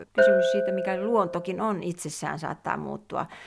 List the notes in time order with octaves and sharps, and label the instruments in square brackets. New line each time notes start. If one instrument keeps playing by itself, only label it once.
[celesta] C5 E5 F#6 G6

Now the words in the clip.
kysymys siitä mikä luontokin on itsessään saattaa muuttua